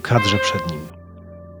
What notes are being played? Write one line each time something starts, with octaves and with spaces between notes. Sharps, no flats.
C5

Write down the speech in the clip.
kadrze przed nim.